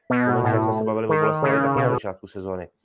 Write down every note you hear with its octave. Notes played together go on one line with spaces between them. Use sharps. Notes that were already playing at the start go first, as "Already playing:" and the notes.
B2
A2
D#3
C#3
B2